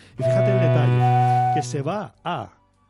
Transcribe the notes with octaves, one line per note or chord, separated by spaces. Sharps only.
B2 E5
F#5